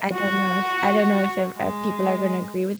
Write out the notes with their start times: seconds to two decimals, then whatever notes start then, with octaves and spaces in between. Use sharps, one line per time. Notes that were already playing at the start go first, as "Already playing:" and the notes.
0.13 F#4
1.57 G#3